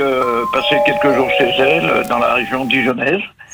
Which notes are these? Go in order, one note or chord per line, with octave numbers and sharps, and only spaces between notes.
C6
D5 D#5 G#5
B4 C#5 F#5
G5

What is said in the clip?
euh, passer quelques jours chez elle, dans la région dijonnaise.